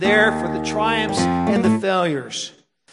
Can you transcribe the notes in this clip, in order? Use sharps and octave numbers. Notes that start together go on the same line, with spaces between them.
D#2 D#3
G3
F2 F3
A3
A#3
A2 A3